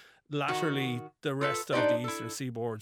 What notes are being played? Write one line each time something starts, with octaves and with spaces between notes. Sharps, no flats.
D#3 F#4
F4 A4 B4
D4 D#4 F#4 G4 C5 D5
E4 A4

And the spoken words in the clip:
Latterly, the rest of the eastern seaboard.